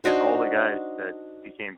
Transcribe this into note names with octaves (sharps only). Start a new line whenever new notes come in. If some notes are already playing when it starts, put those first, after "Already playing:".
D4 D#4 F#4 C5